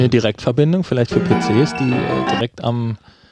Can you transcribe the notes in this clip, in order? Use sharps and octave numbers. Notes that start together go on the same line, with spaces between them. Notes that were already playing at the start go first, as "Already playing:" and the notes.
F3 G3 G#3
E3 A#3 F#5 B5 D7
E7
A1 A4
E4 C6
G2 C4 F#4 G5 A#6 F7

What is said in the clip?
eine Direktverbindung, vielleicht für PCs, die äh, direkt am